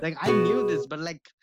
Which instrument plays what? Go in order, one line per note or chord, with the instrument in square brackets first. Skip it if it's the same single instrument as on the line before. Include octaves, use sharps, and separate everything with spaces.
[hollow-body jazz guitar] B2 B3 F#4 [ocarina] G#4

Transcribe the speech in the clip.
like I knew this, but like